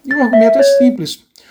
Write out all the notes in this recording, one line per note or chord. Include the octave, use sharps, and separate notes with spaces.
A6
E5
C#5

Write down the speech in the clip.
E o argumento é simples.